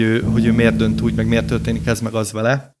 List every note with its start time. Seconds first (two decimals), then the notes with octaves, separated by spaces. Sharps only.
0.22 D1 A1 A2 A3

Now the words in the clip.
ő, hogy ő miért dönt úgy, meg miért történik ez, meg az vele.